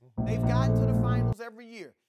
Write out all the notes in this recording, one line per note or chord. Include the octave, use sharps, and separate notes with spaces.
A#1
A#1
A3
A#2